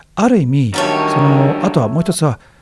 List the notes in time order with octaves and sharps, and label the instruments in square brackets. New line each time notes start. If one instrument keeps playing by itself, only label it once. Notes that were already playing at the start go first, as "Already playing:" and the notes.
[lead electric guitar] D3 G3 [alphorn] D#3 [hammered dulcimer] F#3 A3 [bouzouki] C#4 A4 C#5